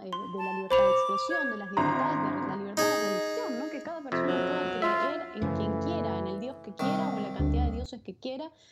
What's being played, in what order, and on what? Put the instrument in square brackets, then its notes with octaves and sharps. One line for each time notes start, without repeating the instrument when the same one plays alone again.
[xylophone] C6
[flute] A5
[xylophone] C5 B5 F7 [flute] D6
[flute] C#5
[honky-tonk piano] G#1 D3 E4 A#5 C6
[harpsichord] D#4 G#4
[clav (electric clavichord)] F2 C3
[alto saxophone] F#3
[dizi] F4 [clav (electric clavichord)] E5
[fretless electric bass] F#2 C#3 F3 [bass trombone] E3 [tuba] A3
[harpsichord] C2 D#3
[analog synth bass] D2